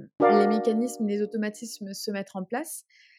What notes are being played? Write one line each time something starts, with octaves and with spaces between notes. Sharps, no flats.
D4 F#4 A#4 D5 F5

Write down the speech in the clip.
les mécanismes, les automatismes se mettent en place.